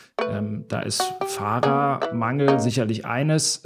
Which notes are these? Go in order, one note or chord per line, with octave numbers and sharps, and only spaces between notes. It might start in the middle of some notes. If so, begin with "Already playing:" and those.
A3 B4
F#4
G4
A#3 B3 G#4
E3 B4 E5
A#3 C#4 D#4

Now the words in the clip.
Ähm, da ist Fahrermangel sicherlich eines.